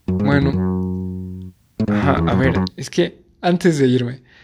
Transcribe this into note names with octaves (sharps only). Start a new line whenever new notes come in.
F#2
G#2
F#2
E2
F#2
A2
G#2
F#2
E2
F#2
E2
F#2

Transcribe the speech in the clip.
bueno. A ver, es que antes de irme,